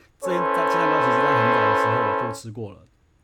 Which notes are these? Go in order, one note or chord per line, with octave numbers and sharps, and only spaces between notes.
C#4 E4 A4 B4 C5